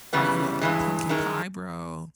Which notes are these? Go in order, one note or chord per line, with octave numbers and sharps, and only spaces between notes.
F#2 C#3 E3 G3 B3
G2 E3 G#3
F#2 D#3 G#3